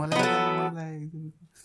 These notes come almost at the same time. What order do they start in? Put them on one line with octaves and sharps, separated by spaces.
D#4 B3 F#3 A4